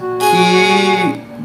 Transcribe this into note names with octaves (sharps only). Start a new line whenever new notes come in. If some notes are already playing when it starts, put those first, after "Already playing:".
Already playing: F#4
G#4